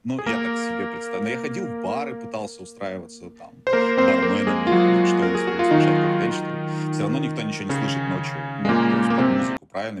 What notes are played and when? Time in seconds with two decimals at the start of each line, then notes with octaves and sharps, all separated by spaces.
0.19 G#4
0.26 A#3 A#4
3.67 C5
3.73 A#3 A#4
3.97 C4 C5
4.22 A#3 A#4
4.47 G#3 G#4
4.67 F4
4.72 F#3 F#4
5.22 A#4
5.35 G#4
5.47 F#4
5.59 F4
5.71 D#3 D#4
7.69 C#3 C#4
8.65 G#3
8.69 A#2 A#3
8.94 G#3
9.10 A#3
9.18 C3 C4